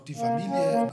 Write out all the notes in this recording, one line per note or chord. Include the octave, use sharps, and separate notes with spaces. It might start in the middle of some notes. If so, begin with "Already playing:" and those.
A#3
C#4
A#3